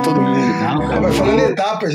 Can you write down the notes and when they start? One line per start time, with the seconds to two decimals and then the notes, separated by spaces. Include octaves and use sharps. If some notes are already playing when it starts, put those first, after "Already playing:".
Already playing: C#3 B3
0.16 G3
0.48 E3
0.78 C#2 B3
0.92 A3
1.04 C#3 G3
1.17 A3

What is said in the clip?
todo mundo. Não, cara. Vai falando etapas,